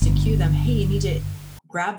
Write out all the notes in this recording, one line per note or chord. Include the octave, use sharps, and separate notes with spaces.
G1